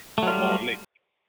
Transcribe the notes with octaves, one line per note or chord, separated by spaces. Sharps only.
F#3 G3 A3 F4